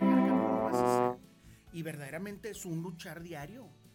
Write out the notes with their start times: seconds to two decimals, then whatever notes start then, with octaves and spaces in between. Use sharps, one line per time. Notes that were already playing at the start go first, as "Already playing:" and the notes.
Already playing: G3 C4 E4
0.29 A2
0.70 B2